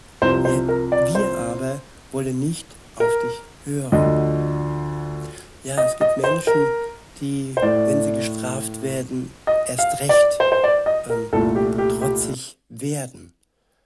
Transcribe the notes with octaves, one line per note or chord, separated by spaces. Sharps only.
C2 C3 F3 C5
C5
A#4
D5
C5
A#4
D2 D3 F3 D#5
D#5
D#5
C5
A#4
C5
A2 A3 D5
D#5
F5
D5
C5
C5
D5
D#5
A#4
C2 A#2 A3 A4
G4
G4
G4